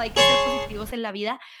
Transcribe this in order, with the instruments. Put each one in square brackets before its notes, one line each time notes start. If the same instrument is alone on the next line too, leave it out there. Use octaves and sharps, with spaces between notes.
[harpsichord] G#4 C#5 A5 C6 C#6